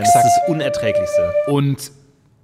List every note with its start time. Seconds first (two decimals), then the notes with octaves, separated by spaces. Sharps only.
0.02 F5
0.42 D5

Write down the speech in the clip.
Exakt. Das ist das Unerträglichste. Und